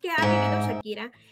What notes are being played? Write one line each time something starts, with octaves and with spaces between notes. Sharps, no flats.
G#2 E5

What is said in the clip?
que ha vivido Shakira,